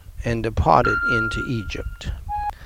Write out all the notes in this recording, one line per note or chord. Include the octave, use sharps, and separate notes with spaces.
F6
G#5